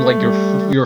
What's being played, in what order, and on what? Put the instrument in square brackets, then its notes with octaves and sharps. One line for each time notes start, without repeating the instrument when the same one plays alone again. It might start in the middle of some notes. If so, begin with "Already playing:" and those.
Already playing: [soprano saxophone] A3
[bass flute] G3